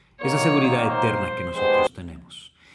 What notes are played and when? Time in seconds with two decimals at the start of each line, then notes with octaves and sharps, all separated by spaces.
0.22 D#3 F#3 A#3 C#5
0.89 C5
1.55 D#3 G#3 B3 D4 G4 C5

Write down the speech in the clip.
esa seguridad eterna que nosotros tenemos.